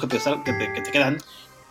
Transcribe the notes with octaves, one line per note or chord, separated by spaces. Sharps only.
A4
F2 G#2 G4 G#6 B6 C7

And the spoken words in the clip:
que te, que te, que te quedan,